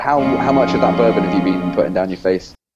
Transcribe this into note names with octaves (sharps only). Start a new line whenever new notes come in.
F2 G#2 B2 C#4 F4 D#5